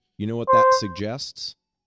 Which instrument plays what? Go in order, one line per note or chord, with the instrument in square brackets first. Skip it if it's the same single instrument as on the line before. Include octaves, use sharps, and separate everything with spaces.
[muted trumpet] C5